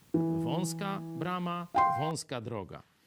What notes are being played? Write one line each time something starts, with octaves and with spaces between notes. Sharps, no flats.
E3
F5 G5 C6